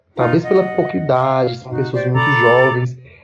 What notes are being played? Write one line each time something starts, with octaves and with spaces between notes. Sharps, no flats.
D#4 F4 A#5
D#5 F#5
F5
D#4 F#4
G4 C5 D5
A4 A#5 B5 D6